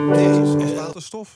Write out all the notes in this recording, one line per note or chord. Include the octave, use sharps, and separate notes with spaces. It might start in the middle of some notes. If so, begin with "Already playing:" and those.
Already playing: D3
G3 D4 F#4 B4
G3